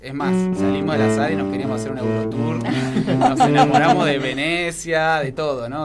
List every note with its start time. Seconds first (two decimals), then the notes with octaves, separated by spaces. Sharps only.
0.21 F#3
0.57 G2
0.92 A2
1.28 G2
1.64 A2
1.99 A2
2.35 A#2
2.70 C3
3.06 C3
3.40 D3